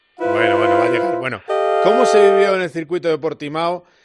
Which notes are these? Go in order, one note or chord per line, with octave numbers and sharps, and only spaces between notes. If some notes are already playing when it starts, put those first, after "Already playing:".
E4 F4 B4 C5 F5
G4 A4 D#5 F5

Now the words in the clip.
Bueno, bueno, va a llegar. Bueno, ¿cómo se vivió en el circuito de Portimao?